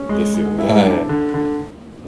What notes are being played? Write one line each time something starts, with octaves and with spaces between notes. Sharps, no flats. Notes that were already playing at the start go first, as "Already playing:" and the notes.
Already playing: C#4
G#3
G#3
E4
D4
D3
D3